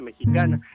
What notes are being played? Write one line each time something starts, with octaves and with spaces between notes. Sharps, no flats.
G#2 D3 A#3